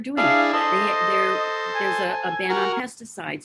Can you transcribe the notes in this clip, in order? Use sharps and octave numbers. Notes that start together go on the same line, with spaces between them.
D4 E4 G#4 F5
A4 C5 D#5
G#5
F#4 A#4